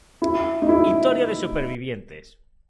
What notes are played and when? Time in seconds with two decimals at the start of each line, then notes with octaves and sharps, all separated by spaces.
0.22 E4
0.62 D#4
0.69 E4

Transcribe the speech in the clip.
Historia de supervivientes.